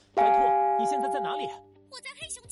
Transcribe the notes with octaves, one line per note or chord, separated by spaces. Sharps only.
G4 F5 G#5